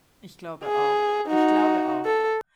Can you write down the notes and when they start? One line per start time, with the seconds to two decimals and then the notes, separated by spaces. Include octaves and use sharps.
0.64 G#4
1.28 D#4 F#4
2.05 A4